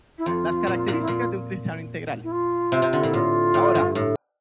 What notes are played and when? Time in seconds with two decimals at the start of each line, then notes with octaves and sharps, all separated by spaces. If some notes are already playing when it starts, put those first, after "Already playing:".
0.18 E4
0.26 F2 F4
0.67 A#2
0.88 A#2
1.00 E4
1.08 A#2 F4
2.24 E4
2.31 F4
2.72 C3
2.82 C3
2.93 D3
3.02 A#2 E4
3.14 A2 F4
3.54 A2
3.75 G2
3.95 A2